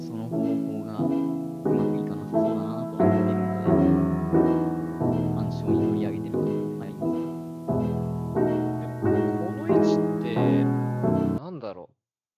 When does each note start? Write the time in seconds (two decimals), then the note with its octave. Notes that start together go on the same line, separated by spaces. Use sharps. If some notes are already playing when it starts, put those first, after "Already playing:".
Already playing: E3 B3
0.31 E3 A3 C#4
0.98 C#3 E3 B3 E4
1.65 D#3 G#3 B3 D#4 F#4
2.32 E3 A3 E4
2.99 G#2 F#3 A3 E4
3.66 E2 D#3 F#3 C#4 E4
4.33 E3 B3 D#4 F#4
5.00 E2 B2 A3 D#4
5.67 A2 E3 G#3 B3 F#4
6.34 D#3 G#3 B3 F#4
7.01 E3 B3 E4
7.68 E2 B2 G#3 B3 E4
8.35 B2 A3 D#4 F#4
9.02 A2 G#3 D#4 F#4
9.69 E3 G#3 D#4 F#4
10.36 B2 G#3 C#4
11.03 F#2 D#3 A3